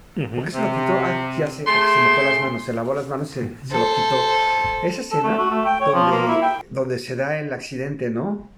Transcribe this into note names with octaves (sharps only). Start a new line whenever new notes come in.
C3
A3 G#4 G5 C6
A4 C5
A4
A3
F#4
A3
G5
C#5
F3
A#3
E4
G5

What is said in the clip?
Ujú. ¿Por qué se lo quitó? Ah, ya sé, porque se mojó las manos, se lavó las manos y se, se lo quitó. Esa escena donde, donde se da el accidente, ¿no?